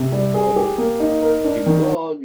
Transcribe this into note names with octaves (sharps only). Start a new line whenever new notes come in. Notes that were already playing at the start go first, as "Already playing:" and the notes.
Already playing: C3
G3
G#4
G4
A#3
D#4
A#4
D4
D#3